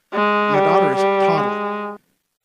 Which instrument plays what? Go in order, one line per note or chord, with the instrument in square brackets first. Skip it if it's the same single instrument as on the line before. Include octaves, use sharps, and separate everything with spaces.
[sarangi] G#3
G3
G3
G#3